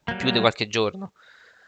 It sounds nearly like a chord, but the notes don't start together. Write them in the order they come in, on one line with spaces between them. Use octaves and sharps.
A#3 F#3 G3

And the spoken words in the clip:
più di qualche giorno.